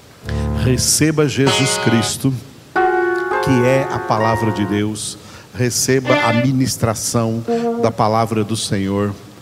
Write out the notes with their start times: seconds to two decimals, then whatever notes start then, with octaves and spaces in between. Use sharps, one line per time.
0.21 D2 A2
1.47 F#3 G#3
2.76 F4 F#4 G#4
3.31 G#4 C5 A5
4.17 C5 A#5
6.06 D4
7.48 A#3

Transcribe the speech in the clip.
receba Jesus Cristo, que é a palavra de Deus, receba a ministração da palavra do Senhor